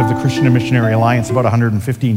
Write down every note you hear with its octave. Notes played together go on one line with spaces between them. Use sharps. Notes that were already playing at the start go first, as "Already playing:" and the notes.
Already playing: C4 D4 E4
E4
E5
F#4